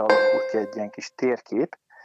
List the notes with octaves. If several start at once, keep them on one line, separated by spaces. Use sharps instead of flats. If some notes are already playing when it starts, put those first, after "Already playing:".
C5